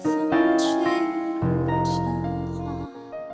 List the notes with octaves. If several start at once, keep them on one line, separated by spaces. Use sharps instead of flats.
D#4 A#4
C#4 E4 D#5 F5 G5 A5
C6 E6 A#6 C#7 D7
F1
A#5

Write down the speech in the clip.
风吹